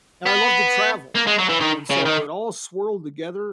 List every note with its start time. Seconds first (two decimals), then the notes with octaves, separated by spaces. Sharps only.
0.26 B3
1.15 A#3
1.27 G#3
1.39 F#3
1.49 E3
1.61 D#3
1.90 C#3
2.06 D#3